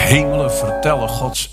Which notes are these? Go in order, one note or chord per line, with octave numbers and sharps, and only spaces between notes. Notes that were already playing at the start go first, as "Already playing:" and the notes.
Already playing: C#3 F#3 A3 G#5
G#5
G5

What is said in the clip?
hemelen vertellen Gods